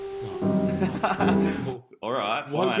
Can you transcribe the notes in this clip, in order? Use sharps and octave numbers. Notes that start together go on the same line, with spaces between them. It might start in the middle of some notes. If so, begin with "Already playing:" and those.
Already playing: G4
F#4
F#2 D#3 G3 C4 D#4 G4
F2 C#3 E3 G3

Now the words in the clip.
no." Well, All right, Won't fine.